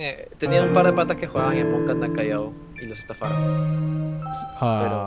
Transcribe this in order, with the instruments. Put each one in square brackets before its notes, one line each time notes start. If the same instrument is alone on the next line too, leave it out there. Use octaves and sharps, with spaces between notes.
[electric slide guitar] C#3 [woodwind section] A#4 C5
[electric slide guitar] B2 D3 F3
[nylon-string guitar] D3 E3
[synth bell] A6 D7
D#3 D#4 C5 C#5 D#5
G5 E6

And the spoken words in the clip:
eh, tenía un par de patas que jugaban en Mu Canta Callao y los estafaron. Ah.